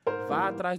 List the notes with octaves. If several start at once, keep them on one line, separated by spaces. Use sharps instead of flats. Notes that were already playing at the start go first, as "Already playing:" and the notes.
G#2 A#4 C5
E3 G3 A#3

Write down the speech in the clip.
Vá atrás